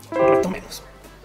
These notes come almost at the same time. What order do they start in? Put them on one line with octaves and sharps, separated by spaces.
E4 C5 G4